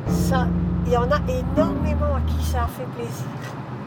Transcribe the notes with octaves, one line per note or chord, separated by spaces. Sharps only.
B1 F2 D#3
A#1 G3 C#4
D#2